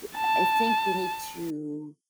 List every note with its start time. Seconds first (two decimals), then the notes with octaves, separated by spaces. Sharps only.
0.18 A5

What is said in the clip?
I think we need to